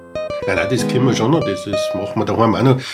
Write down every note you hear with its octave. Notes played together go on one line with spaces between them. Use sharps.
D#5
D5
B4
D5
D#3 G#3 B3 B4
D#5
D5
D#5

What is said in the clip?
Nein, nein, das können wir schon noch. Das, das machen wir daheim auch noch.